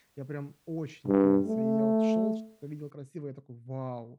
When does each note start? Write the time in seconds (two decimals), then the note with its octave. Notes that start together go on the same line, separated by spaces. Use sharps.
1.08 G2
1.47 A3